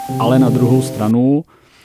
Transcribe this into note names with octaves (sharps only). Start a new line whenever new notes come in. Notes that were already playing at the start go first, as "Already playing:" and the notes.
Already playing: G5
C3
D#3
C3
C3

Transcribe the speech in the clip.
Ale na druhou stranu,